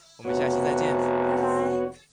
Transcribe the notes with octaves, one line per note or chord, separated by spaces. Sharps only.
F1 B3 F#4 C#5